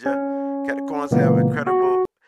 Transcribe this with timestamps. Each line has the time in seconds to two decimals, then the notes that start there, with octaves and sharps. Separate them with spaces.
0.06 C#4
1.11 A#2 C#3 E3 G#3 A#3 B3
1.67 F#4